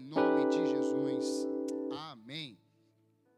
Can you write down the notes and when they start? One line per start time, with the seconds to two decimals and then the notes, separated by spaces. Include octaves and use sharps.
0.16 C#4 D#4 G4 A4 B4